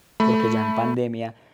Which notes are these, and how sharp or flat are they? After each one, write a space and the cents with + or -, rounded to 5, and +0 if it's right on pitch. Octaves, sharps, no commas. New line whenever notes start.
A3 +0 B5 +0